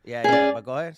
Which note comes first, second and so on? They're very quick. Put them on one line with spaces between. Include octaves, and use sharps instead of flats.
G#4 C#4 D5